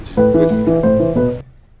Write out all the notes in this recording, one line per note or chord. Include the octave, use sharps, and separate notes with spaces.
A2 B4
E3
A2
E3
A2 C5
E3
B2 B4